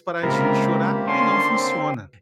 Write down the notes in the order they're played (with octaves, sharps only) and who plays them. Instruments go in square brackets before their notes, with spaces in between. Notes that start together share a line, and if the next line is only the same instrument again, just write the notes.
[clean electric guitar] C#2 C3 [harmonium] A#3 G4 C5 [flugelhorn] A#4 [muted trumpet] B5
[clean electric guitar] D3 [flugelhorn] C#4 [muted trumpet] C6
[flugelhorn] C4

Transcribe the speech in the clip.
pararem de chorar e não funciona.